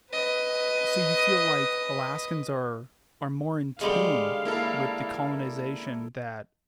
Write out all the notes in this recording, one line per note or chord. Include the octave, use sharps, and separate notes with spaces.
B4 D#5
D3 G3 G#3 F5
A#3 E4 A4